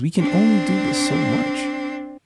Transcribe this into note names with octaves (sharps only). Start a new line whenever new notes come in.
C4 D4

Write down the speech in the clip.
We can only do but so much.